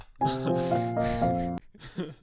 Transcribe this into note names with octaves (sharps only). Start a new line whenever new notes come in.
C3 G#5
F3 C4
A#2 F5
A#3 D#5
F2 F5